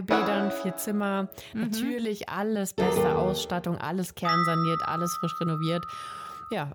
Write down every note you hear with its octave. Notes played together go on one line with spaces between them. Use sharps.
C#4 E4 G#4 C#5 F#5
D#2 F#3 A4
D#2
D#6 E6 B6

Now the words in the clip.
Bädern, vier Zimmer. Mhm. Natürlich alles beste Ausstattung, alles kernsaniert, alles frisch renoviert. Ja,